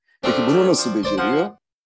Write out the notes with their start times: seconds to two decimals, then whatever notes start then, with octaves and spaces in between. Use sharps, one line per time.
0.24 C#3 F3 A3 C4 D4 D5
0.78 F3
1.03 C5 D5 C6
1.18 F3 F#5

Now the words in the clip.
Peki bunu nasıl beceriyor?